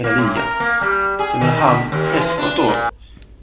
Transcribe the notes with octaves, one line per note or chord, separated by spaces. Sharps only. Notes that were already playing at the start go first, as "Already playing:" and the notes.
A#3
A2
A#4
A#3
G3
G#4
D#3
D3
D#2
E3
D4
A#2